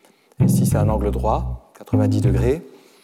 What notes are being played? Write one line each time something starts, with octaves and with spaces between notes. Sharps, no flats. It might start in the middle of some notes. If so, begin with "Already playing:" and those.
A2 C3 F3 G3
G#1 G2 D3
B1
G#2 C4
C2 B2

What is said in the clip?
ici c'est un angle droit, 90 degrés.